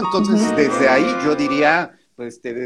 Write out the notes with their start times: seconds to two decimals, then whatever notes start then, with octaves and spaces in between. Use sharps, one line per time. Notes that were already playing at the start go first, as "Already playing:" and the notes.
0.02 A#5 C#6 D#6
0.39 A3 A#3 D#4 F#4 D#5
0.69 C4 F4 B4 C5 D6
1.47 D6